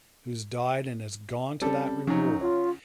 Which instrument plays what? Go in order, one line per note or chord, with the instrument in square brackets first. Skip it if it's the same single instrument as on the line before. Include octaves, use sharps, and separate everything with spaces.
[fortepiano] G3 A4 [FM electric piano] C4 C#4
[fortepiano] C#3 F#3 [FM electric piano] F3 [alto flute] D#4
[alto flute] F4 [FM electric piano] C#5 F5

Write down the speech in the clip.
who's died and has gone to that reward,